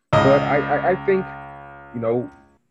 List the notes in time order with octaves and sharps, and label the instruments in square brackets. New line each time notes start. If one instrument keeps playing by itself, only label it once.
[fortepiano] C#2 D#5